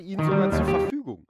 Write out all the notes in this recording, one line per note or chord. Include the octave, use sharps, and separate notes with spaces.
D#3
G3
D#2
G4